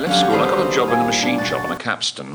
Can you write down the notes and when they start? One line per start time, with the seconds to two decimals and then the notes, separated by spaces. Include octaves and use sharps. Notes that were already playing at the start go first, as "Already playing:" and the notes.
0.07 D3 F#3 C#4 G4 F5 F#5
0.30 D3 D#3 G3 B3 C5 A#5
0.88 A#2 G#5
1.23 B1 D4
1.38 F#4 A6